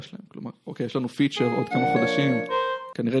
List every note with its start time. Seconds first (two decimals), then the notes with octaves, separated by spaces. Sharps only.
1.36 A#3 G#4
1.71 F3 A#3 D4 F#5
1.96 C#5
2.50 A#4 C5